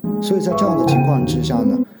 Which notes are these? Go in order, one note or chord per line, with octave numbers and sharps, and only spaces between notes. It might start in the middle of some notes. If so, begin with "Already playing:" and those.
G#3
B4 E5 C#6
E4 C5 G#5
C#3 A#4 G5 D#7
D#2 F#3
B3 C4 B4